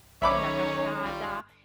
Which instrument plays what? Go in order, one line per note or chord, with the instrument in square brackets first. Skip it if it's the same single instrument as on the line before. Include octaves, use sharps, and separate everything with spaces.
[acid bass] B1 [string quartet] D#3 C#4 D#4 [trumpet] C#5 [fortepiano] E5 B5 D6
[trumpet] G3 [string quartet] F4